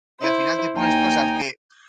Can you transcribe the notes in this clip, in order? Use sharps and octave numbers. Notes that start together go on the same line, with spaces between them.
E4 C5
D#2 D#4 G5 G#5 A#5